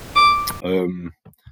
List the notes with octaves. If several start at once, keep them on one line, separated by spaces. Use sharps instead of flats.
D6